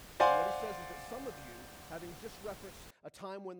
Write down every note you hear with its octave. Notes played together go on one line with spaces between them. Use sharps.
C5 D5 F5 F#5 G#5 C6